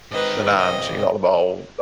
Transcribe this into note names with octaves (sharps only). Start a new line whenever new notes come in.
G#2 D#3 B4 D#5
C2 G2 D#5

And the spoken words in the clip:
daarna zijn jullie allemaal